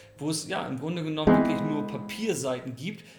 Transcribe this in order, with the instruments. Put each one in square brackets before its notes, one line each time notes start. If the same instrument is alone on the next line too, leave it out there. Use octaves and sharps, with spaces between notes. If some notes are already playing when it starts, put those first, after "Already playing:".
[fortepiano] E3 B3 C4 [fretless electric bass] G#3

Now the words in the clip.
wo es ja im Grunde genommen wirklich nur Papierseiten gibt,